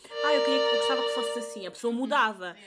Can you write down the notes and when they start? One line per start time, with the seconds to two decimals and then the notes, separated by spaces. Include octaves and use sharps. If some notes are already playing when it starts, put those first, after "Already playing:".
0.12 A#4 D5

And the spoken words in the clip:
ah, eu queria, eu gostava que fosse assim, a pessoa mudava.